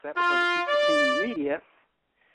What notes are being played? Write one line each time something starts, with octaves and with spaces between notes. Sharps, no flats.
F4
D5